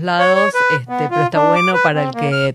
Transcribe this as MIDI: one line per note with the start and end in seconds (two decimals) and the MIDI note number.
0.19 0.34 73
0.34 0.49 73
0.54 0.76 71
0.89 1.07 59
1.11 1.27 65
1.35 1.55 62
1.56 1.70 86
1.73 1.87 71
1.94 2.10 60
2.14 2.29 58
2.32 2.46 89